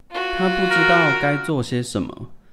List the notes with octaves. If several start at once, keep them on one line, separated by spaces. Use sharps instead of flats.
F4 F#4
A#4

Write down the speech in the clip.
他不知道该做些什么，